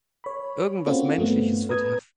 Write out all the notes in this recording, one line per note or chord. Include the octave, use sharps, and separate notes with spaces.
C#5 B5
A#3 C4 C#4 F4 F#4 A4
G2 A3 B3
B4 A#5 D#6 G#6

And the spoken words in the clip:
irgendwas Menschliches wird her